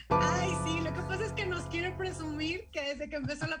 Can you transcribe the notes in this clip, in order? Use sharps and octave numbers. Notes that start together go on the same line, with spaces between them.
F#1 F3 B4 A5 D6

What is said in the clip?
Ay, sí, lo que pasa es que nos quiere presumir que desde que empezó la